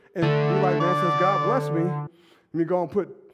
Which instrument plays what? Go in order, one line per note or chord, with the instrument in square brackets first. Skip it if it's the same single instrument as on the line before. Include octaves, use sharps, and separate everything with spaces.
[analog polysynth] D3 [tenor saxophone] A3
[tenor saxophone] D5